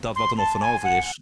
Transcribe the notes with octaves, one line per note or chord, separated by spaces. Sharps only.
C6
A5
G#5
F#5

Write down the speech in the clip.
dat wat er nog van over is...